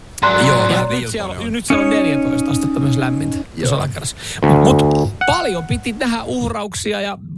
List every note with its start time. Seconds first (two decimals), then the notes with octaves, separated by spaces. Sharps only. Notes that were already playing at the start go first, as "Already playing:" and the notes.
0.22 G#2 F#3 D5 A#5 C6 F#6
1.70 C#4 D#4 C#5
4.43 D2
5.21 F#5